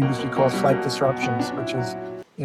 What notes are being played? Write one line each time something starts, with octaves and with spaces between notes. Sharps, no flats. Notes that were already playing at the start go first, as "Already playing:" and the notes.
B2 F#3 A#3
A#3
B2 F#3 A#3
G3
B2 F#3 A#3
B2 F#3
B3
A#2 F#3 D4
E4
A#2 F#3 F#4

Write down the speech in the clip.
industry calls flight disruptions, which is, you